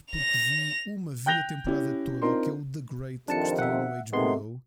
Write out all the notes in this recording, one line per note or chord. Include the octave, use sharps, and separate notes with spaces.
A#6 F7
G5 F#6 G6 A#6 F7 G7
C#4 E4 G4
C4 D4 D#4 F4 A#4 C6
F2 C3 D#3 D4 A5 C#7
E5 F#5
C3 D#3 G#3 A3 B3 C6